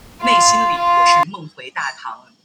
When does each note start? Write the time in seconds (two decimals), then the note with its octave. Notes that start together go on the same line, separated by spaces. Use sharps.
0.21 F4
0.78 F4